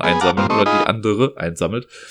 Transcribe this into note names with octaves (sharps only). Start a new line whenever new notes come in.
B3 G#4
F5 F#5 A5 A#5 D6
G2 A#3 C4 F4
A3 C4 D#5 C#6
D#4 F4 G#4 D#5 B5